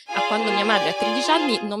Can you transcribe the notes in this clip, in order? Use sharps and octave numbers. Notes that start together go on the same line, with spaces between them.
F4 G#4 D5 F5 G#5
A#3 F4 G#4 C5
G4 D5 G#5
F4 G#4 D5 G#5
F4 G#4 C5 F5